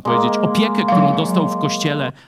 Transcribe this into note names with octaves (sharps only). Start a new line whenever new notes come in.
G#3 A#3
F#3 F5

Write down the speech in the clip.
powiedzieć, opiekę, którą dostał w kościele,